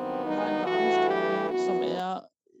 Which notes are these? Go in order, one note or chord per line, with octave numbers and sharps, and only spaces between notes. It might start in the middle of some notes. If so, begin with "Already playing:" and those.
Already playing: G2 D#3 F#3 B3 C4
D#4
G2 E3 A3 F#4
G4
F#2 E3 B3 F#4